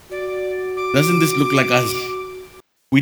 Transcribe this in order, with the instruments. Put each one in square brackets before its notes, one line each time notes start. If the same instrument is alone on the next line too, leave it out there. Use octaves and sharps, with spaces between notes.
[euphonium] F#4 [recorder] D5
[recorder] D6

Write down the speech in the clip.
Doesn't this look like us? we